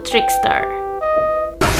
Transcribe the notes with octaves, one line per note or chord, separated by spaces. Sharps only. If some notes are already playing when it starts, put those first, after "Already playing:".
G5
G4
D#5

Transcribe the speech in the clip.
trickster.